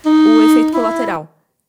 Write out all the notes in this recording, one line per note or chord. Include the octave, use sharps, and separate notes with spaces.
D#4
E4